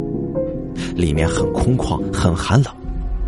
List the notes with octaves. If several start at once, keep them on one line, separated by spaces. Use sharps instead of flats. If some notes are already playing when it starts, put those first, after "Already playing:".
Already playing: D2 C#3 E3
C#2
D#3 C5
C3
F2
G#3
E3 B4
G2 A#4
F#3
D#3
G2
G3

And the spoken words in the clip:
里面很空旷，很寒冷。